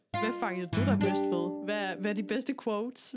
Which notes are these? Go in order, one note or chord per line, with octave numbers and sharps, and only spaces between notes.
F4
G2 E3
D4 G4